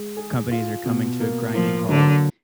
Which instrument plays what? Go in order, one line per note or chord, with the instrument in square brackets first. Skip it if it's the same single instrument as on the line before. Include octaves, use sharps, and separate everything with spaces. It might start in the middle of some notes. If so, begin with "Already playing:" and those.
Already playing: [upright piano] G#3
G#4
F4
B2
A#3
[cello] F3 [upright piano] A#3
[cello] D3 [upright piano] F#3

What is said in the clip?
companies are coming to a grinding halt